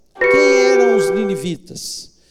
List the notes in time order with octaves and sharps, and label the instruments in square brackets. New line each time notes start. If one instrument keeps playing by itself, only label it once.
[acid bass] F#4 [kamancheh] G4 [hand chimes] B4 C#7